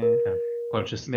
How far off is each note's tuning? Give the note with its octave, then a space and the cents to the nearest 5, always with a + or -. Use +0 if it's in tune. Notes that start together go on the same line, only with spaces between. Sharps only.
A#4 +25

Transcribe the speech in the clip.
כן.